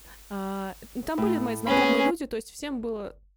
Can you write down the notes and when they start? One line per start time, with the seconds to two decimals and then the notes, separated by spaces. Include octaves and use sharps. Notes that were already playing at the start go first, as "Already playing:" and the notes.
1.18 A2
1.67 B3 C#4 G#4 B5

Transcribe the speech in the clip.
А, там были мои знакомые люди, то есть всем было